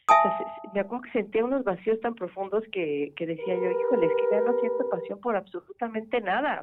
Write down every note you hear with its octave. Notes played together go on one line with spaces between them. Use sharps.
E5 G#5 A5 D#6
G4 A#4 B4